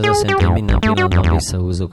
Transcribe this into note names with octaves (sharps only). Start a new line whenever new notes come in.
G#4
G4
F2
A#1
A3
F#4
F2
E2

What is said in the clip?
az azt jelenti, hogy minden pillanatban visszahúzzuk